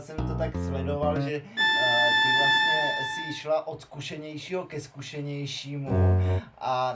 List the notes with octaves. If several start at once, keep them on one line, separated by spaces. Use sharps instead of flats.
B1
F2
F2
C#3
A5 A6
F#2